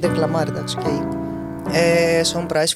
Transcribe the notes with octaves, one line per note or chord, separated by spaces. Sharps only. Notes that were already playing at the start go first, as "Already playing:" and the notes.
B2 F#3 D4
F#4
E2 C#3 G3 E4
E2 D3 F#3 D4
D4
E4
E4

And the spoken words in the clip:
Kendrick Lamar, εντάξει, οκ. Ε, Sean Price